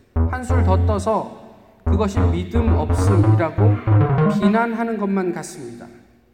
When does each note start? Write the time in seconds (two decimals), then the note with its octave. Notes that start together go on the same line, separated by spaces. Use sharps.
0.16 E2
0.50 F2
1.87 E2
2.17 F#2
2.21 F2
2.55 E2
2.67 E2
2.72 F2
2.89 F2
2.98 F#2
3.07 G2
3.14 G#2
3.23 A2
3.58 G#2
3.87 A2
3.92 G#2
4.00 D3
4.09 C#3
4.18 D#3
4.26 G#3
4.42 G#3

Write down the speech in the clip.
한술 더 떠서 그것이 믿음 없음이라고 비난하는 것만 같습니다.